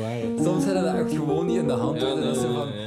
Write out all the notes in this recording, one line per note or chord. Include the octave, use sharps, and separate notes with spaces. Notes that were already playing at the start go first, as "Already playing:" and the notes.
A#3
D#3
C#4
F#3
A#3
D#3
G4
A#3
B4
D#4
G4
A#3
F#4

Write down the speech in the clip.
waar. Soms hadden dat echt gewoon niet in de hand. Ja, dat ze van,